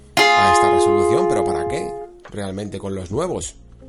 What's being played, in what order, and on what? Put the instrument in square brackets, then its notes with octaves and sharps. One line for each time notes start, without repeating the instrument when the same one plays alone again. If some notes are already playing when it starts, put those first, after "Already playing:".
[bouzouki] F4 G#4